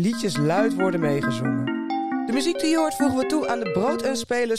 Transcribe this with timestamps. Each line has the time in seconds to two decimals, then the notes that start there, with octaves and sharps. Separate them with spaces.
0.13 A#3
0.35 A#3
0.58 C#4
0.80 E4
1.02 A#3
1.23 A#3
1.45 C#4
1.67 E4
1.90 G5
2.12 C4
2.33 G4
2.55 C#5
2.78 G5
3.00 C4
3.22 G4
3.43 C#5
3.66 A#4
3.88 A#3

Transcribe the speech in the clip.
liedjes luid worden meegezongen. De muziek die je hoort voegen we toe aan de Brood en Spelen